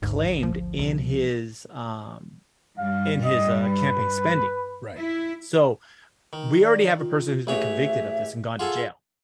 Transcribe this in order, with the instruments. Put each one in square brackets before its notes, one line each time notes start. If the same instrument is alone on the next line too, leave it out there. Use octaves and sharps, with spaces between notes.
[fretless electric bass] G#1 D2 [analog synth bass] G#2
[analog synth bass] F3
[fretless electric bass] C2
[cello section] G2 G3 [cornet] F5
[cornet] D#5
B4
[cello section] E4
[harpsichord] D#3
[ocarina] D5
F4
[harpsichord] A1 G#4 C#5 [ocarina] E5
[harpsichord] F4 G#4 A4 [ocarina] F#5